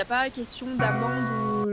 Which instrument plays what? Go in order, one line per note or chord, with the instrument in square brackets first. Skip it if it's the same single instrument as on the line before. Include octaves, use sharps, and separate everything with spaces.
[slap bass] C3 [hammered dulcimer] F#4 B4 F5